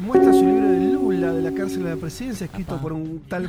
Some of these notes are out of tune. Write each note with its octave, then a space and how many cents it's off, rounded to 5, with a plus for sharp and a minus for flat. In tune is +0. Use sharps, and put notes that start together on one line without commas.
C#4 +0 F#4 +20